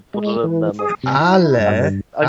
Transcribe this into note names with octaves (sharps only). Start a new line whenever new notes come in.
G#3
E3
G#4
C3
E4
G2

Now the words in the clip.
podrzędna, no. Ale, Ale